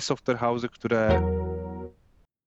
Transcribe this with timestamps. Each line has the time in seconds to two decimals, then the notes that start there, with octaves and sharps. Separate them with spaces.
1.09 E2 F#3 A#4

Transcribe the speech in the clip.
software house'y, które